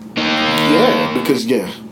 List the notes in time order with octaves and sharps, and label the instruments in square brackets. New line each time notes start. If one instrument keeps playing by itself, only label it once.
[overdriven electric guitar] A#3 D#4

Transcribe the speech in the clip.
Yeah, because yeah,